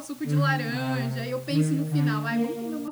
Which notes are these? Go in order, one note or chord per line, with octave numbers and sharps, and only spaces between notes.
D3
C3
D#3
D3
A#3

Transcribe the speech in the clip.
suco de laranja. Aí eu penso no final, ai, vamos comer uma